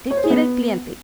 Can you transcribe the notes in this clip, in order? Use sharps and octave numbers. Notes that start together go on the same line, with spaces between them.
C#5
C5
G#4
B3